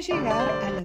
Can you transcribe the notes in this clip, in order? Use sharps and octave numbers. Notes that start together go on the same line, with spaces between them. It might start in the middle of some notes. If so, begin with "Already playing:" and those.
E1 D2 D3 G3 D5
D5
C5
D5